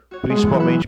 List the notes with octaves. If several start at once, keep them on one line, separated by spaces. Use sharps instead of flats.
F#4 C#5
G2 G#3 B3 F#5
E3 F#3 A3
E5 F#5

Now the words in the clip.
principalmente